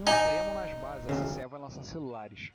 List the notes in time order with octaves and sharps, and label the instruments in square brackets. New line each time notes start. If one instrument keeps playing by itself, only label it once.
[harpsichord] D#4 [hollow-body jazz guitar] D5 G#5
[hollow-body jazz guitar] D2 C#3